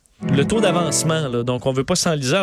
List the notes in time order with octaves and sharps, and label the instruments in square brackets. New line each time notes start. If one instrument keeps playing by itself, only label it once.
[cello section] G#2 B2 E3 F3 G#3 F#4
D3 G3 B3 E4 A4 C#5
B2